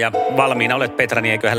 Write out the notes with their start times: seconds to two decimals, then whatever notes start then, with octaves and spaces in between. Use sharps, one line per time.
0.13 A4 B4 C5 F5 F#5
0.55 D4
1.17 D#4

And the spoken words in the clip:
Ja valmiina olet Petra, niin eiköhän